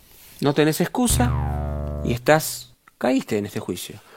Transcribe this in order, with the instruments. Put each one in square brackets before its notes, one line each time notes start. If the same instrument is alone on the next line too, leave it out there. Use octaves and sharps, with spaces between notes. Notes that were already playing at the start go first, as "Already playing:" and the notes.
[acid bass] D2 [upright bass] B2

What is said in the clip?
no tenés excusa y estás, caíste en este juicio.